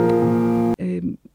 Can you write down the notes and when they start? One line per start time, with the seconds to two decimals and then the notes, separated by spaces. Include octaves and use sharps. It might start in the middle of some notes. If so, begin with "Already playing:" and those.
Already playing: A#2 F3 G#4 A#4
0.22 A#2